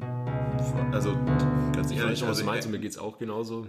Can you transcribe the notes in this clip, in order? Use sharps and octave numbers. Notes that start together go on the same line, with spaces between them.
B2
C#2
B2
B3
B3
D2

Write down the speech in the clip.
also ganz ehrlich, ich weiß, was also, du meinst, mir geht es auch genauso.